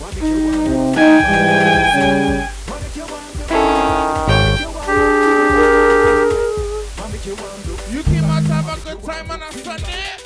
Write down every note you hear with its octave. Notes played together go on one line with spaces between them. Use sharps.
D#4
C3
D#4 G5 G#5
G#2 E3 G3
C#3 G3 C#4
D#3 C#4 E4 A4
G#1 C#5 G5
D4 G4 G#4
A#4
D#3 G#3